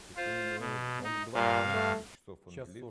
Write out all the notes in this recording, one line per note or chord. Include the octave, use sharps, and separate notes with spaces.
F4 C5
B2
D#4
G2 A#2 F5
A3